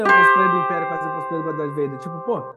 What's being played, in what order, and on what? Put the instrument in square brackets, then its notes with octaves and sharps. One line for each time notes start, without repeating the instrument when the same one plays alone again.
[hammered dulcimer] G4 C5